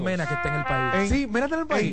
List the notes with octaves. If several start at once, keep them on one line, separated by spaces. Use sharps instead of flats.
F4
C4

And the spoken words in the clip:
Mena que está en el país. En- Sí, mírate en el país.